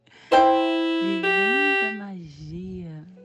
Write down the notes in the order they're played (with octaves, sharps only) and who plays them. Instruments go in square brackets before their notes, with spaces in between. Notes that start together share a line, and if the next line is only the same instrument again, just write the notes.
[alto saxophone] E4 [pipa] C5 E5 G5
[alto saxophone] G4